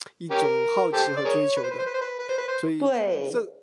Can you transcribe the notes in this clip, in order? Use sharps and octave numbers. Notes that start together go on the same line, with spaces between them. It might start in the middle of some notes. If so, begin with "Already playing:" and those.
C#4 G4 A#4
G4 A4 C5
D5
G#4 A#4 C#5
B4
C5
B4
C5
B4
C5
B4
B4
C5
B4
C5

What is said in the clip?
一种好奇和追求的，所以对这